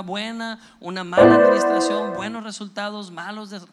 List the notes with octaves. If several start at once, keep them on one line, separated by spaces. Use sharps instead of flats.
B3 E4 B4 C5 D5